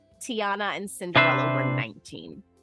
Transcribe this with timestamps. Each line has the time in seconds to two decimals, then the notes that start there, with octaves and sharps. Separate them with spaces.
1.16 C3 D4 B4 C5 E5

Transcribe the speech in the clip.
Tiana and Cinderella were 19.